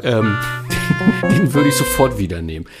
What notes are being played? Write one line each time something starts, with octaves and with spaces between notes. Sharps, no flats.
B2 D4 D6 F6
F3 F4
F#3
F3 C4 C#5
C3 B3 B4 C5
A1